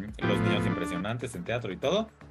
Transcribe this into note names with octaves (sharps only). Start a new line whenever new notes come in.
A2 F3 B3 G4
F4
D4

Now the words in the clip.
los niños impresionantes en teatro y todo.